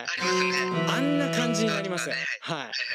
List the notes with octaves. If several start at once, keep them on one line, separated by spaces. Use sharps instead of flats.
F#3 C5
E3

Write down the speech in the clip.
はいありますね。あんな感じになります。はいは